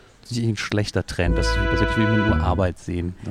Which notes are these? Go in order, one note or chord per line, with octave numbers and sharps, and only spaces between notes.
A1 E4 B4
D#2